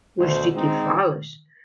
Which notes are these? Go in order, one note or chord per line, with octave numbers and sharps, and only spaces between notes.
D2 B2 C5
G#3 C4 D#4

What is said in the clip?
os de que falas,